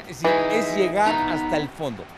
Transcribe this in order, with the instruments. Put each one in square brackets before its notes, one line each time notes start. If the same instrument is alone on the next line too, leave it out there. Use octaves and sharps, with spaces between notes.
[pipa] E3 [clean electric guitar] D#4 E4 G#4
[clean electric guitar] B3 D#4 A#5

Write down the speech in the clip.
Es decir, es llegar hasta el fondo.